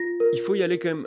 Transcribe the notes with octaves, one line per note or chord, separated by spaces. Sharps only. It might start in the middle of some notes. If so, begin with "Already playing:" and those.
Already playing: F4 A#6
A#4